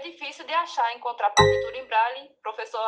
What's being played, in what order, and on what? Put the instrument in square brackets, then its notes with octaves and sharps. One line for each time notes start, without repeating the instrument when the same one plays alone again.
[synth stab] G#1 G#4 C5 A#6 B6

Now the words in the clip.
difícil de achar, encontrar partitura em braille. O professor